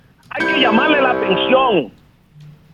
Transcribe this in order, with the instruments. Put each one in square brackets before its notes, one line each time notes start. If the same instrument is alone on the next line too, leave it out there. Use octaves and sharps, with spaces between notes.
[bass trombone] C2 [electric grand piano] E4 G6 C#7